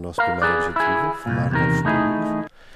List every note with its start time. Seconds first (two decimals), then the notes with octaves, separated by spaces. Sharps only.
0.18 A#4 F5
0.42 G#4 B4 D5
0.76 E4 G#4
1.26 C2 A#2
1.51 E2 C3 D#3 A#4
1.85 A3 D#4 E4 G#4